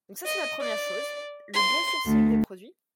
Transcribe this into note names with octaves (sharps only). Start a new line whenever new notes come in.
D#5
D5
C6
D2